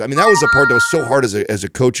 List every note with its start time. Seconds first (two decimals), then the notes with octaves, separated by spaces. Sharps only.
0.16 D6
0.26 A#6
0.35 A#5
0.44 F6